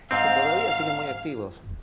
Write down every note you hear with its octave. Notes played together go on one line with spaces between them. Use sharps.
G#2 C4 F5